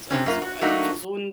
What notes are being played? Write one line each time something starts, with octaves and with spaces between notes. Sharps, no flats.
C3 E3 C4 C#4
F#2 A#3 F4
F#4
F#3 A3 A#3 D4 D#4 F#4